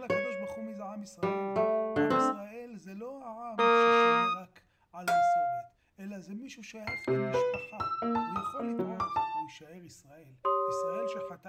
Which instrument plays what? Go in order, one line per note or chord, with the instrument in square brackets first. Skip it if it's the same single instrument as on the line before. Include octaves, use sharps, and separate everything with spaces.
[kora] C#5
G3
A3
D3
C4
[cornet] A#3 [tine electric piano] A#4 [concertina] D#6
[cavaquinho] F5
[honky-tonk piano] C7
C3
B4
E7
E6
A#3
A5
D#6
A#3
F#3
D6
A5
[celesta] G4 C6 D#6 [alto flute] C#5